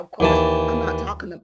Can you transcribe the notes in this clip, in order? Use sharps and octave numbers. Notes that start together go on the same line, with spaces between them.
D#2 E3 A5